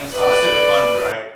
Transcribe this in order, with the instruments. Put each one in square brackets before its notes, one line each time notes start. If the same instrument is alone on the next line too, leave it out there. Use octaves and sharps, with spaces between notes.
[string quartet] B4 D5